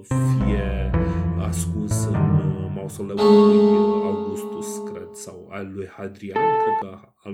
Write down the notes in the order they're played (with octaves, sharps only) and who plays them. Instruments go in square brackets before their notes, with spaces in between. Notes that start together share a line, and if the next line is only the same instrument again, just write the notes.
[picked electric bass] C3
B1
F2 E3
A2
F#2 D3 D#3 G3
[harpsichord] C#3 G#3 A3 C#4 D#4
[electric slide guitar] A4